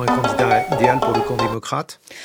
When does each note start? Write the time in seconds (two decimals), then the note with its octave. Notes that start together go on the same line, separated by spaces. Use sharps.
0.08 B3
0.24 C#4
0.39 G4
0.51 F#5
0.72 C#5
0.84 A5
1.02 A3
1.14 G#4
1.39 C5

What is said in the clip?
un candidat idéal pour le camp démocrate.